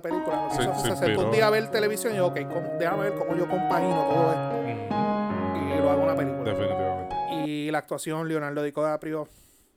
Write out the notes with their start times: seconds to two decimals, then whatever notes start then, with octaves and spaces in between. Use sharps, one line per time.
0.11 D#4 A#5
0.31 G#5
0.50 C#3 F#5
0.71 G#5
0.90 C#3
1.30 C#3
1.71 F#3
2.11 C#3
2.50 D#3 D#5
2.91 D#3 C#5
3.30 D#3 A#4
3.50 F#5
3.71 C#4 A#5
3.91 G#5
4.10 C#3 G#5
4.50 A#3
4.90 G#3 G#5
5.30 F#2
5.71 C#4 C#5
6.10 C#3 C#5
6.51 F#3 C#5
6.70 F#5
6.91 A#3
7.11 G#5
7.30 C#4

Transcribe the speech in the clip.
película lo que Sí, hizo fue se se sentó un día a ver televisión y dijo, ok, ¿cómo- déjame ver cómo yo compagino todo esto y lo hago una película. Definitivamente. Y la actuación, Leonardo DiCaprio,